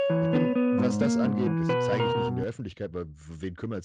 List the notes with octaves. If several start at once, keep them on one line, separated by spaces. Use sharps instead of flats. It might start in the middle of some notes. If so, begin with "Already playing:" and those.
Already playing: C#5
E3
B3
B3
G#2
A#3
G#2
E3
B2 B4
B2
A#4
B2